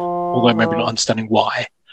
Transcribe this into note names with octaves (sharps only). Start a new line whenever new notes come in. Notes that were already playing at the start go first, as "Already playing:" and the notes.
Already playing: F3
E3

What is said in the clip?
although maybe not understanding why.